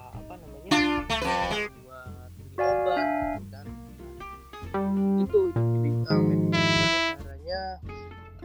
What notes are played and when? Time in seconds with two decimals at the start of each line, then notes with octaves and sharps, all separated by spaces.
0.71 D4 F4
1.10 A3
1.21 F2 B4
1.51 G#3
2.58 F#4 D5 F5 G#5
2.97 D4 E5 F5 G#5
4.74 G3
5.56 A#2
6.10 G#2 D#3 F3 F#4
6.54 E4